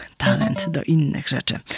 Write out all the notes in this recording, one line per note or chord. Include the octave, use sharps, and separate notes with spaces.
G3
A3
G3